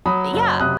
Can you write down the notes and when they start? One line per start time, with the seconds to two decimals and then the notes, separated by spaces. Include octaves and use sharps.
0.06 F#3 B5 D#6
0.33 F#1
0.60 C3 D#6 F#6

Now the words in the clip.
yeah,